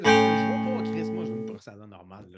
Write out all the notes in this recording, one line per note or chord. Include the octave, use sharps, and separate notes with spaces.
A2 C#4 G5 C6